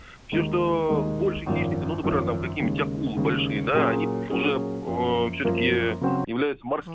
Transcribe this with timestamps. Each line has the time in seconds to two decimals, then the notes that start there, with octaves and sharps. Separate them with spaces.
0.32 D#2 D#3 G#3 D#4
0.89 D#2 D#3 G#3 D#4
1.46 G#1 F#2 F3
2.03 G#1 F#2 F3
2.60 D#2 C#3 G#3
3.17 D#2 C#3 G#3
3.74 A#2 F#3 C#4 G#4
4.30 A#2 F#3 C#4 G#4
4.87 F#2 F3 A#3 F4
5.44 F#2 F3 A#3 F4
6.01 C#3 F#3 C4 F#4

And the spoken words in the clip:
Все, что больше хищника, ну, например, там какие-нибудь акулы большие, да, они уже э, все-таки являются морскими.